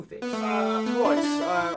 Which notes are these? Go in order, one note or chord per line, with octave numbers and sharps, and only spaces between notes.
B3
A3
B3
D4
E4
D4
E4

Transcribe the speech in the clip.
this? Uh, right. Uh,